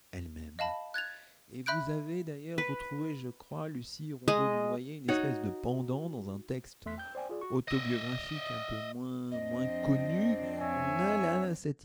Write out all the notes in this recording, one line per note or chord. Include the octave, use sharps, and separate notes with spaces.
D#5 F5 A5 B5
F#6 G#6 A6 F7
E5 B5 F#6 G6 D7
B4
G#3 D#5
D#4 F#4 C#5 F#5
E2 A3 E5 C6 F#6 B6
G5 G6
C5 D5 G5 G#5
F4 G#4 D5
F#4 C#6
D#5 E5
F2 C4 D4 D#5
C#5 E5 G#5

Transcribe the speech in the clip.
elle-même. Et vous avez d'ailleurs retrouvé, je crois, Lucie Rondeau du Noyer, une espèce de pendant dans un texte autobiographique un peu moins moins connu, on a là, cette